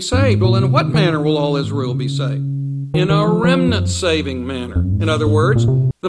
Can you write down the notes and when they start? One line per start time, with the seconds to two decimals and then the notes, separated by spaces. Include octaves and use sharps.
0.13 F#2
0.20 G#2
0.44 A#2
0.61 C3
0.78 D#3
0.94 D#3
1.64 G#2
1.74 A#2
1.84 C3
1.94 C#3
2.94 D#3
3.10 D#3
3.26 F3
3.44 F3
3.68 F#2
3.93 F2
4.76 F2
4.84 F#2
4.92 G#2
5.10 A#2
5.26 G#2
5.43 C3
5.56 A#2
5.68 C3